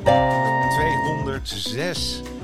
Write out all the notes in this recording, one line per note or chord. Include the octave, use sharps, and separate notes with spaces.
C3 D5 F5 A#5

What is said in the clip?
nummer 206.